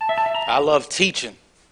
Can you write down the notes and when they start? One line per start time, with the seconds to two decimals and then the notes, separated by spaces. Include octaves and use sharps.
0.01 A5
0.09 E5
0.18 A5
0.26 E5
0.35 A#5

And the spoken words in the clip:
I love teaching.